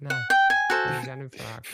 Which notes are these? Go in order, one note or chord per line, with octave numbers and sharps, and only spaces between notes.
F#5
G5
G#5
F#4 A4 C5